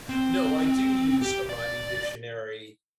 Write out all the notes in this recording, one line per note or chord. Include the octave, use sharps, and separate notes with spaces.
C4
G4
D5